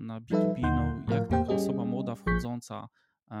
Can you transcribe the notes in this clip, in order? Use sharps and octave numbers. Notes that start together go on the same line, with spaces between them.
F3 G3 D#4 A4 B4 E5
D#2 D3 D#4 F#5 C6 G6
A2 F3 A#4 F5
E2 A2 A#3 G4 C5 G5
G3 C#4 G4 G#4 D#5
A1 F3 G#4 C#6 G6 B6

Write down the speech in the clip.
na B2B, no jak taka osoba młoda wchodząca